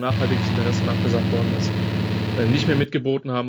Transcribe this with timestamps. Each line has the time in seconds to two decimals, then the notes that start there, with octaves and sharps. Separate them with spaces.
0.11 F#2 A2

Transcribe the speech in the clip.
nachhaltiges Interesse nachgesagt worden ist, äh, nicht mehr mitgeboten haben.